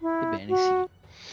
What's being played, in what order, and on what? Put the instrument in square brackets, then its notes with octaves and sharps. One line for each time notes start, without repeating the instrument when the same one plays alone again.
[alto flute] E4
F#4